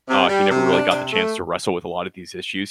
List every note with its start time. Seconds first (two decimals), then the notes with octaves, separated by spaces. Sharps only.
0.10 C3
0.29 G3
0.51 C3
0.71 D4
0.91 C3
1.13 A3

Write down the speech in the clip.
Uh, he never really got the chance to wrestle with a lot of these issues.